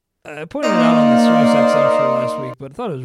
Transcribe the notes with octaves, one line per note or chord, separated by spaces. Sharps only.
A#3 D#4 A#4 C5 D5